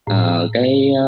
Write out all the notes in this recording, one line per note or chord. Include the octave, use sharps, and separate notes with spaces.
A2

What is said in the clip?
À, cái